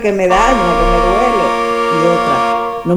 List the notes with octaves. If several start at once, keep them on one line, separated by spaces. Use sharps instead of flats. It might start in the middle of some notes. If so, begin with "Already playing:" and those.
A#3 F4 A#4 C#5 D6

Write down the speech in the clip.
que me daña, que me duele. Y otra, no